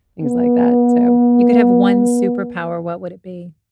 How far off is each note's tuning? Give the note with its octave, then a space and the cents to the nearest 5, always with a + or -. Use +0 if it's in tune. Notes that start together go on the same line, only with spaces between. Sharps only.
B3 -35